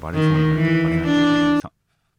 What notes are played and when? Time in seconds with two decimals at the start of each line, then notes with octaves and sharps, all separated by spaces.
0.14 D#3
0.55 E3
1.05 D4